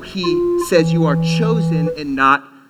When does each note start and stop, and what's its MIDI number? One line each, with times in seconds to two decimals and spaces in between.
0.24 0.61 65
0.76 1.86 52